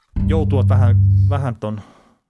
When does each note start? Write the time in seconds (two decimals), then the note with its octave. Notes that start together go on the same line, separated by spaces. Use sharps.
0.16 D2 G2